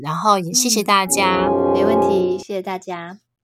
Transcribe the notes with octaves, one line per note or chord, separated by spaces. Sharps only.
B1 F#2 F3 C#4 G4 G#5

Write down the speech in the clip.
然后也谢谢大家，嗯，没问题，谢谢大家。